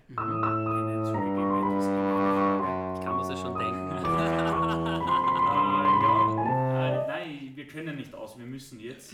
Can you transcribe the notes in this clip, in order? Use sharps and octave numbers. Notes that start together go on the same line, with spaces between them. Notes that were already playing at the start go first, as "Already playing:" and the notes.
A2 E6
D#6
E6
D#6
G2 A#5
C#6
C6
G2 B5
C#6
D6
C#6
F#2 C6
C#6
D#6
E2 D6
E2 C#6
F2 B5
C6
B5
C6
B5
C6
G2 B5
C6
B5
C6
B5
C6
B5
A2 C6
B5
C6
B5
G#5
C3 A5
D5
D#5